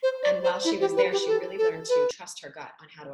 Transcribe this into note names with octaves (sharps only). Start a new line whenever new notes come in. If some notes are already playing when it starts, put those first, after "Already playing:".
C5
D5
C5
E4
G4
B4
G4
A4
A4
B4